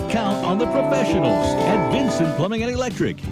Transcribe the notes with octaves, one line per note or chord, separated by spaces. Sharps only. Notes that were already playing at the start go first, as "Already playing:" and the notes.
Already playing: G3 C4
C3
C4
F#3
E4
D3
G3
E3
D4
C3
A4
E4
D5
B3
B3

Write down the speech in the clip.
Count on the professionals at Vincent Plumbing and Electric.